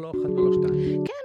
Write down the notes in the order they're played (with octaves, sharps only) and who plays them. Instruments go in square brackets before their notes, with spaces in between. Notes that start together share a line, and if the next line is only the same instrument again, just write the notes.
[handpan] D4 [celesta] F#4
[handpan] F#3 [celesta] G#4
[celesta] F#4
[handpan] F#3 [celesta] G#4
[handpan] D3
D3
D4